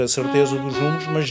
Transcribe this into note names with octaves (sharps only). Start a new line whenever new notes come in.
C#4
F#4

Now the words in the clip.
a certeza dos números, mas